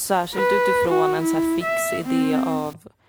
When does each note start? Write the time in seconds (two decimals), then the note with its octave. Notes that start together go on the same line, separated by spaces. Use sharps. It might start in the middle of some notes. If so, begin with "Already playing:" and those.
0.34 B4
0.88 F#4
1.22 E4
1.63 E5
2.05 C4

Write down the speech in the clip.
särskilt utifrån en så här fix idé av